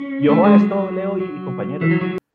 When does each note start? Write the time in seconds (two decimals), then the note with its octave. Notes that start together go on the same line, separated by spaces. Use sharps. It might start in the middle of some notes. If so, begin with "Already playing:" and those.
Already playing: C#4
0.29 A3
0.44 G#3
0.60 F#3
1.20 F#3
1.81 E3
1.91 F#3
2.01 F#3